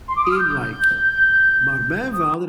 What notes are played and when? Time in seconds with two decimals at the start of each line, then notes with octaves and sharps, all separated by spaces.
0.08 C6
0.16 D6
0.24 D#6
0.31 F6
0.39 G6
2.13 D#6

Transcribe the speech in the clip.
Eén like. Maar mijn vader